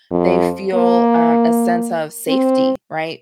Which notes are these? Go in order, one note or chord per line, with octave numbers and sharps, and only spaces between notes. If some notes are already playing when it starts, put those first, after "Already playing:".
F2
A#3
C4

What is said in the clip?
they feel um, a sense of safety, right?